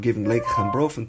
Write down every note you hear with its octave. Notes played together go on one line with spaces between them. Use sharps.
C#5
D5
C6
F5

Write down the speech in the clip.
giving Lekach and Brofen